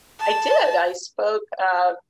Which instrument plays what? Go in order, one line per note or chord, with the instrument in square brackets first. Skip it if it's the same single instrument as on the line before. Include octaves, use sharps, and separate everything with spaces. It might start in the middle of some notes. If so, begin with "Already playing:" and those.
[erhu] A5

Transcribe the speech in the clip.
I did. I spoke uh,